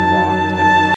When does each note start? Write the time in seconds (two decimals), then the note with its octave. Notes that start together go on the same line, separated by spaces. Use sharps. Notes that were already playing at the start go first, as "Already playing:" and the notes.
Already playing: F#2 D#3 F#3 A5
0.56 A5